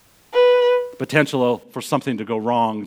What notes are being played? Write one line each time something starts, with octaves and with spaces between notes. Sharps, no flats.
B4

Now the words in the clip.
potential for something to go wrong.